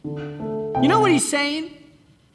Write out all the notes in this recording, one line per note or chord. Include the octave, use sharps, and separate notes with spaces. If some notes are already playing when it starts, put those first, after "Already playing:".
D3
A3
C3 G5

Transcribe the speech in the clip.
You know what he's saying?